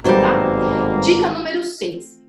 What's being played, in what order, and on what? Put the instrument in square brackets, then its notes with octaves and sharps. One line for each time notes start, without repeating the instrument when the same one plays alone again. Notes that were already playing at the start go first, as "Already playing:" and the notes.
[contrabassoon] G#1 [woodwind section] B2 A#3 [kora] F#3 G3 [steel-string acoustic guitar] A4 C5 A5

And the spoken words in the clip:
tá? Dica número 6.